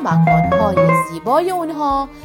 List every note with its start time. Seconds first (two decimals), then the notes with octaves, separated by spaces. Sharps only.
0.11 E3
0.27 E3 F5
0.44 F2
0.52 C#5
0.60 F2
0.76 E3 C#5
0.89 C5